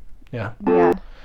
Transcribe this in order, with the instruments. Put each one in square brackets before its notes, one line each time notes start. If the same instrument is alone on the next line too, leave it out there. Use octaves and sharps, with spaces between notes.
[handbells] C4 F4 A4 A5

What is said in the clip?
Yeah. Yeah.